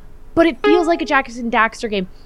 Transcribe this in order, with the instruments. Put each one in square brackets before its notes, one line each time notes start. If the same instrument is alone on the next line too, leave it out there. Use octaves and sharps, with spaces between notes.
[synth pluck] G#4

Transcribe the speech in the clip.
but it feels like a Jak and Daxter game